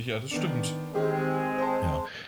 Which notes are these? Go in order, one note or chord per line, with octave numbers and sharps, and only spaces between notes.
D#3 B3 D4
D#3 G#3 C4 G4 G#4
C5 A5